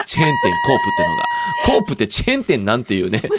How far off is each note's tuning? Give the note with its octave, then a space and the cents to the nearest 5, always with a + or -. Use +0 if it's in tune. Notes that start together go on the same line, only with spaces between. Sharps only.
A#5 +40